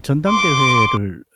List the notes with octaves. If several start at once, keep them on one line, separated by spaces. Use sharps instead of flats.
C6 D6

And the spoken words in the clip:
전당대회를